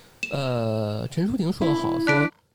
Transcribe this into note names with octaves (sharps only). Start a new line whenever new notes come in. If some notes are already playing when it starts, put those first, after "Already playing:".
E7
E4
D4 F#6 B6 D7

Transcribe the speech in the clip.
呃，陈淑婷说的好，说